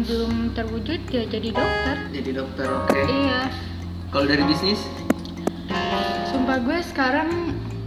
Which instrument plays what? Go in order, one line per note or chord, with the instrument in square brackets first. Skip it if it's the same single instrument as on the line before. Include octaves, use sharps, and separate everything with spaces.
[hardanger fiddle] G#4 [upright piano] D#5 G5 B5
[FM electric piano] F#2 G3 D#5 [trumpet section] D#4 C#5
[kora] E3 F3 C#4
[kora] F#3 C5 [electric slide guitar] G#3 F4
[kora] G3 B3